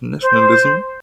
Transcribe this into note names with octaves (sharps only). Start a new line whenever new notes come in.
C5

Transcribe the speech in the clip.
Nationalism,